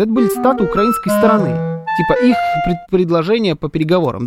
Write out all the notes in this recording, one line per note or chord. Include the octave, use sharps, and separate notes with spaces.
G4
B3
A#4
E6
G#3
E3
A5
B4
F5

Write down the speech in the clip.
Это были статы украинской стороны. Типа их пред, предложения по переговорам.